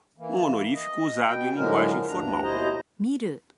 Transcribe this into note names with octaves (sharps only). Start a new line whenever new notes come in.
E3 A#3
D#5
B2 G5
A2 D3 F3 F#3 G#3 A#4
D2 G2 D4 A#5
D#2 B2 E4 C5 D#5 A#5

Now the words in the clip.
um honorífico usado em linguagem formal. Miru